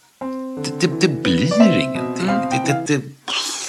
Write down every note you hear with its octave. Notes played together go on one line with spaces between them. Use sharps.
C4
D3
E3
B3
D5
C4 E5
B2
C4 F5
G5
E3
F5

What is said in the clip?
det, det, det blir ingenting. Mm. Det,